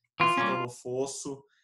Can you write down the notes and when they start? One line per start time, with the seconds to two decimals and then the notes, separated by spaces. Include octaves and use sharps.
0.20 E3 F4
0.38 G3 A#3 C#4